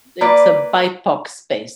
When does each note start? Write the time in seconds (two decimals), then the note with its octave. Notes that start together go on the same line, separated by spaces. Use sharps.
0.21 A#3 B4 D5